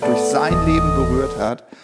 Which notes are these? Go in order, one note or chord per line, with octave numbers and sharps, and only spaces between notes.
A3 B3 D5
D1 E3 D#5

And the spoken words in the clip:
durch sein Leben berührt hat,